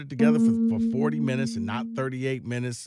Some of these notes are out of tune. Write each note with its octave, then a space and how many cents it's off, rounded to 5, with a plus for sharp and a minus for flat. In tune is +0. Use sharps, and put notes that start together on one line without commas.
A#3 -35